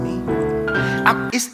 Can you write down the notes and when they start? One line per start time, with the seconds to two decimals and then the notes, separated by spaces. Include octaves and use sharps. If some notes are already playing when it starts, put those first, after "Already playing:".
Already playing: C2 B2 B3 E4
0.27 D2 D3 A3 E4
0.68 F6
0.74 C3 G3 G6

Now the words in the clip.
me? I, it's,